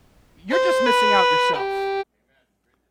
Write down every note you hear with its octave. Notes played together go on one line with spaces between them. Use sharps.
C5
B4
G4